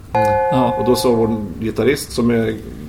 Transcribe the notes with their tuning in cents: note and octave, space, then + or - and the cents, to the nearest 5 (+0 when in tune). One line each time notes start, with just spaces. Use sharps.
C5 +20 F#5 +0 A5 -45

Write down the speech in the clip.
Mm. Ja. Och då sa vår gitarrist som är,